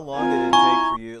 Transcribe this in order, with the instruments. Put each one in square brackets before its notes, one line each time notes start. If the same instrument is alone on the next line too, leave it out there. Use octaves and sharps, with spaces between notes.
[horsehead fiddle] C4 F4 [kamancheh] A#4 G#5
[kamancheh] E4 A#5 [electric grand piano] G#5 [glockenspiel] C#6